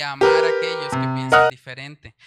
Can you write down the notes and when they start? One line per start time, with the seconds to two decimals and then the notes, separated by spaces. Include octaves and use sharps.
0.21 G4 A#4 B4
0.92 C3
1.32 A#4 D#5 F#5 D#6 F6 F#6